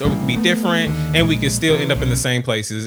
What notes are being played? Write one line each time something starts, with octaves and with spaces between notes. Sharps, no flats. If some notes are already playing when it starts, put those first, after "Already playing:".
A1 G3 A#3
A3 B3
D#2 D3
A#1 G#3
C3 E3
B1 C#3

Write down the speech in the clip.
or we can be different, and we can still end up in the same places